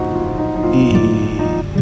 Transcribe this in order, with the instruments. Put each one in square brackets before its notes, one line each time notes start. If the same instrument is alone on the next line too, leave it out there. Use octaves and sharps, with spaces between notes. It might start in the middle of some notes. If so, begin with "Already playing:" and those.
Already playing: [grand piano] A#1 D#4 F#4
F4
A#1
D#4
D#4
A#1 F4
F3
F3 D#4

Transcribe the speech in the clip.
Y